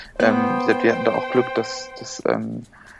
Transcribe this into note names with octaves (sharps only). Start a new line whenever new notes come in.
B3 C5 G5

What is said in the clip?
Ähm, wir hatten da auch Glück, dass, dass ähm,